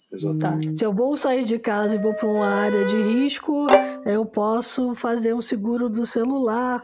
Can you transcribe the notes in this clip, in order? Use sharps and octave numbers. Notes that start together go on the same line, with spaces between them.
D#3
D#5
B4
G#4
C4 G4 D5